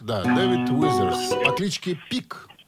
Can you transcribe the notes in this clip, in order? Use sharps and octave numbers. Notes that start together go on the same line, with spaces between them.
B2
F#4
B4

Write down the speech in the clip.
Да, Дэвид Уизерс. По кличке Пик.